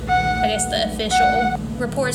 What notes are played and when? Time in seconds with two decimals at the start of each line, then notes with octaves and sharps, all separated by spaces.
0.09 F#5
1.12 F#5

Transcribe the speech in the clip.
I guess the official report.